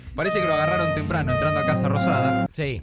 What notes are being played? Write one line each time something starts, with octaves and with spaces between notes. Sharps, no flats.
F#2 D#3 A3 D#5
D#5
A2 F#3 C4
F5